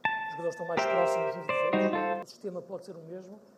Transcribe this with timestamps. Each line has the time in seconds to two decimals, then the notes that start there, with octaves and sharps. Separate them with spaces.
0.05 A5
0.77 G4 A#4 C5 E5 G5
1.49 C5 D5
1.73 G3 D#4 F#4 C5
1.93 F4 A4 C5